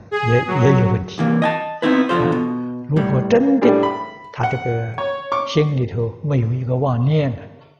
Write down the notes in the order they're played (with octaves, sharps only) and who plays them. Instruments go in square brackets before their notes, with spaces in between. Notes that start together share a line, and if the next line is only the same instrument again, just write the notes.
[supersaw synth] G#4
F#3
[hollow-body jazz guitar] C2 E3 A#3
D#5 G#5 A5
B3 C4 D#4 E4 B4
E2 D3 F3 F4 A4 C5
B2
A2 G3
[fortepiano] A2 G3 D4 G#4
B5
F#5
C#5
C#6 D6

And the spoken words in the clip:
也也有问题啊！如果真的他这个心里头没有一个妄念的，